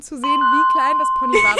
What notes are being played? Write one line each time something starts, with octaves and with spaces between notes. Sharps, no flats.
C6
F#6
C#7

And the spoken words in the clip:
zu sehen, wie klein das Pony war.